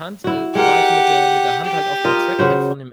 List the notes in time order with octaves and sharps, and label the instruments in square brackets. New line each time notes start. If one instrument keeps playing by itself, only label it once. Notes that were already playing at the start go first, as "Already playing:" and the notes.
[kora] E4 F#4
[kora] G#3 A#4 [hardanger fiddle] G4 F#5
[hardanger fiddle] G4
[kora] F4 A#4 D#5
C#3 F#4 C5